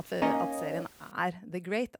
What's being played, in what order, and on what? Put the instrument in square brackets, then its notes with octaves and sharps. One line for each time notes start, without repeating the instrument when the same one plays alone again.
[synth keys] A#3 C#4 D#4 D#5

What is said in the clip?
at, at serien er the great.